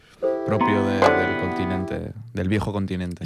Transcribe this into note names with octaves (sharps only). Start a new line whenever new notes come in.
E4 G4 A4 C5
B3 A#5 C6
D3 F#3 B3 C5 D5 F#5